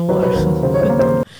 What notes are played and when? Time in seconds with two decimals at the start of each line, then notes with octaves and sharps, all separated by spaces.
0.09 F#3 B4
0.16 C5
0.23 B4
0.31 A#4
0.36 D#2 B4
0.63 C#3 C5
0.74 C#5
0.81 C5
0.89 A#3
0.99 C5